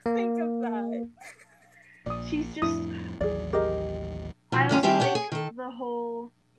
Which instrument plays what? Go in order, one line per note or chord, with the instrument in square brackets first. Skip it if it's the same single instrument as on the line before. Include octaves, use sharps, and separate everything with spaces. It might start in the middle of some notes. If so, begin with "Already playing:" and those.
[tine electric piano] A#3
[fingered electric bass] A#1 A#2 [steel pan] D5 D#6
[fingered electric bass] F2 A2 [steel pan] D4 E4 D#6
[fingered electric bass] A1 D#2 F#3 [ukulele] G#4 D5
[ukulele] G4 G#4 D#5 [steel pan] A#4
[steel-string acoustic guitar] B2 D#3 F3
G2 D#3 C#4 F4
D#3 G3 C4 E4 G4 G#4
D4 E4 G4 A4 C#5 F#5
G#4
D#3 A4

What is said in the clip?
think of that. she's just i also like the whole